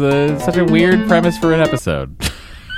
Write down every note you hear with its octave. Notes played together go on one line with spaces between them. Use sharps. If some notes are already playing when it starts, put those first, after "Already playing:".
A#5
D#2
B2
F3
A3
C#5
A3
F5
A5
E4
D#4